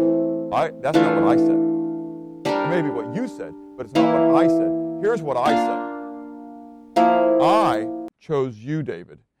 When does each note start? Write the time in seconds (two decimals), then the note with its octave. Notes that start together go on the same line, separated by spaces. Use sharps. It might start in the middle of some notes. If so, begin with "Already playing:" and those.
Already playing: E3 A3 C4
0.94 E3 A3 D4 F4
2.45 G3 D4 G4 A#4
3.95 E3 A#3 E4
5.46 A#3 D4 F4
6.96 F3 A#3 E4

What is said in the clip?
I, that's not what I said. It may be what you said, but it's not what I said. Here's what I say. I chose you, David.